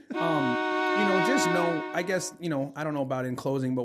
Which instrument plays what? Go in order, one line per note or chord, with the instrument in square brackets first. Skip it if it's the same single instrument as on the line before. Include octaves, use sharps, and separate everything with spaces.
[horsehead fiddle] D#4 F#4